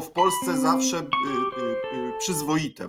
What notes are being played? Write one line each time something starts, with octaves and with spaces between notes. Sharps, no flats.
B5
C4
C#6
G4
C5
A4